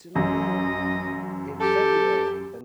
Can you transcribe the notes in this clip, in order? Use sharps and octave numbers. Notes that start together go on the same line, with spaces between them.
A1 F#2 D#5
G4 A4